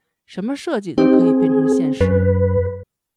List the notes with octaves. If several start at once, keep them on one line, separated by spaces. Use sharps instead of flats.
C4 D#4 G4
G#4
F#2 B4